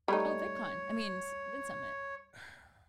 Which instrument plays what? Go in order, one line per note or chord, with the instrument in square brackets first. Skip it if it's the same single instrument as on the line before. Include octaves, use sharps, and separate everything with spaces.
[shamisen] G3 A3 D#4 [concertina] C#5